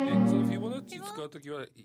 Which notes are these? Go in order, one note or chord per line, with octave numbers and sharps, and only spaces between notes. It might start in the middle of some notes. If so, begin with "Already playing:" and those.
Already playing: C#4
A#2 G3